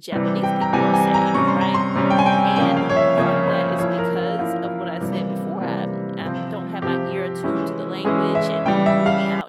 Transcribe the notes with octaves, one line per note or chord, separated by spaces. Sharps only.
C3 E3 G3
G5
A#5
C3 E3 G3 G#5
G#5
A#5
C3 G3 C#4 C#6
C6
A#5
C6
C3 G3 C#4
G5
G#5
G5
C#3 F3 A#3 C#4 G5
F5
C#5
E5
C#3 F3 A#3 C#4 C#5
C5
F3 A#3 E4 C#5
A#4
F4
F3 A#3 E4 F4
C3 E3 G3 A#3
C3 E3 G3 A#3
C3 F3 C4
C3 F3 C4 G4
E3 G#3 C#4 E4
E3 G#3 C#4 E4 G#4
E5
C#3 E3 G3 G5
E5
F5